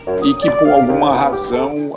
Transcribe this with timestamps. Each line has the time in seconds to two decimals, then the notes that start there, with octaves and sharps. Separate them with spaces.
0.06 F#2
0.22 D#6
0.42 D5
0.65 F5
0.87 D#2
1.14 B3
1.31 G4
1.53 A4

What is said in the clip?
e que por alguma razão